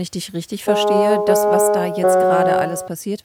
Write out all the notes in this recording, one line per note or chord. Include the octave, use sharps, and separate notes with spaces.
G#3
G#3
F#3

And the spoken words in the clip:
ich dich richtig verstehe, das, was da jetzt gerade alles passiert,